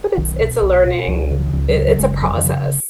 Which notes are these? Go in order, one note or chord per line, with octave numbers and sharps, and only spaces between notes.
B1 D#3
B2
B1
B2
C#2 F3
C#3
F3
D#3
C#2 F3
F#3
C#3
F#3
F#1 G#3
F2 F#3
D#3
C#3 F3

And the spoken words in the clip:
But it's it's a learning, it, it's a process.